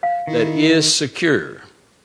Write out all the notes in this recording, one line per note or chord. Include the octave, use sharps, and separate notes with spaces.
F5
D#3 E4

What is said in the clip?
that is secure,